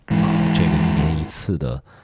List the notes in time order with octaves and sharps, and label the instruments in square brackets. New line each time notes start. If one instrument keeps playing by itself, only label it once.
[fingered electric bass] G#2 E3